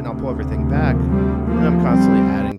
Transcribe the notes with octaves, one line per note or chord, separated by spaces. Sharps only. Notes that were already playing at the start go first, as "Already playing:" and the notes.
Already playing: D2 C3
F3 A#3
G3 C4
F3 A#3
G3 C4